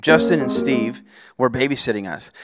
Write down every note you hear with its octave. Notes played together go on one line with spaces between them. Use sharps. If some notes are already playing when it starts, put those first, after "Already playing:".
A#3 C#4
G#3 C4
F#3 A#3
G#3 C4